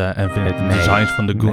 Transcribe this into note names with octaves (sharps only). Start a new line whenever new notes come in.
C3 D#3 G3 A#3 D#5
F5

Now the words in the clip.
En vind ik de designs van de Nee.